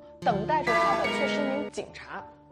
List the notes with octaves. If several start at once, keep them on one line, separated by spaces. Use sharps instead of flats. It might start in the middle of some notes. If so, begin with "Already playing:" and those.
F3
F#3 A3 E4 B6
G#3 B3 A#4 C#7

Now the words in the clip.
等待着他的却是一名警察，